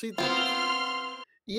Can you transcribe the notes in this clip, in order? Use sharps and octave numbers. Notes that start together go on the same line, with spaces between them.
B3 C4 F4 C6 F6